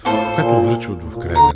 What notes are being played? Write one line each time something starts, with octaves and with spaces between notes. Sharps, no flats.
A2 F4 A4 C5
A#2
A2
A#2
B2
D3 A#5